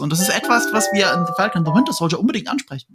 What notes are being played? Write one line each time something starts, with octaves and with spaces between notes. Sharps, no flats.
C5 C#5 G5 A6 F7 G7
D4 E4 G4 E5 G#5 F#6
F4 G#4 D5 G5 G#5 A#6
B4 C5 F#5 D6
D#5 E5 G#5 B5